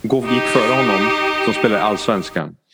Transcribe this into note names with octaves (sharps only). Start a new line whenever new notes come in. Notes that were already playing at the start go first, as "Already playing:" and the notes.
D#4 G4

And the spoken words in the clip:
gick före honom som spelar i allsvenskan.